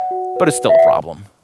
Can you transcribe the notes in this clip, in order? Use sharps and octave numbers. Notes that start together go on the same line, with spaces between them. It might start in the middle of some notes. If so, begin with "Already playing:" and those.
Already playing: D5 F#5
F#4
B4
B4
E5
F#5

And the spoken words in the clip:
but it's still a problem